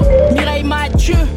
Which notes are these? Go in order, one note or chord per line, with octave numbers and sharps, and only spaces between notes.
C#5
C5
D5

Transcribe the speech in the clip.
Mireille Mathieu